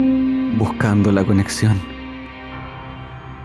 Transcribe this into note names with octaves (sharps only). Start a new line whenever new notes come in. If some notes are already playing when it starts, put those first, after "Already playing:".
Already playing: C4
A#3
C4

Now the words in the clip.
buscando la conexión